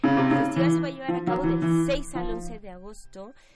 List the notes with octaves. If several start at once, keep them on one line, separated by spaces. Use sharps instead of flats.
C#3
C3
C#3
E3
F3
F#3
E3
E3
F3